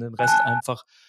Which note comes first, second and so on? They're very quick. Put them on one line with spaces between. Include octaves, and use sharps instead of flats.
G#5 F#6 A5